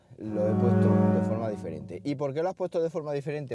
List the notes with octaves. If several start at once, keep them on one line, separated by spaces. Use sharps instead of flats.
G#2 F#3